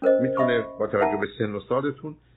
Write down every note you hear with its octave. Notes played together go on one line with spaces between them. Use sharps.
C#4 A#4 C5 D#5
D#5 E5 B5 C#6
D#4 A#4 E5 F#5 A5 A#5